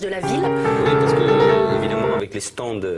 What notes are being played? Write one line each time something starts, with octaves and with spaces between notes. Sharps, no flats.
C#3 G4
C#3 A#4
E1 A4
C#3 A4
E2 A#4
G3 A4
A#4
A3 A4
C#2
A3
A#4